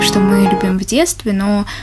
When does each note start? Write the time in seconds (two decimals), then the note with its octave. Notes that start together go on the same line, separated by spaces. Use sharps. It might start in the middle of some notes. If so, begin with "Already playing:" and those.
Already playing: C#3 E3 G#3 G#4
0.15 G#4
0.30 A#4
0.46 G#5